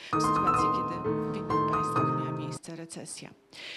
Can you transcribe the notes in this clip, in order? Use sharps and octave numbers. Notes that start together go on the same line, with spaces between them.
D#3 A3 D#6
C6
D#6
E6
D#6
D#3 A3 C6
D#3 A3
D#3 A3 C6
D#6
C3 D#3 A3 D#6